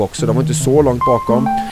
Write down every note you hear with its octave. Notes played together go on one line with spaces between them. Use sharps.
D#3
C3
D2
C6
A3
G5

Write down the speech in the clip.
också, de var inte så långt bakom